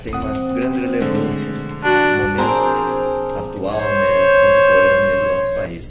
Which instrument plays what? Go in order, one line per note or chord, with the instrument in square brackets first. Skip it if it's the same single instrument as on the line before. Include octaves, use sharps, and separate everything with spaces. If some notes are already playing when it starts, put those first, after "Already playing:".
[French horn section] C4 [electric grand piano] F#5 D#6
[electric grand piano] D3 G#3 A3
[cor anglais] D4 [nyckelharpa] F#4
[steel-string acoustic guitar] C4 D4 G#4 A#4 C5
[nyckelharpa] C5 C#5